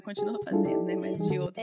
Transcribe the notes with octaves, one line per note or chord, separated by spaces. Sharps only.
G4 G#4
G3 D4 E4 F4 G#4 A4
D#4 E4 G4 A4 D5
E3 G3 D#4 G#4
D3 F#4 A4